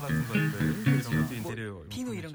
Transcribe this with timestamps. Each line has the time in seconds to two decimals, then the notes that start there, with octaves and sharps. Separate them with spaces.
0.09 D#2
0.35 D#3 G#3
0.60 D#2
0.86 C#3 B3
1.12 D#2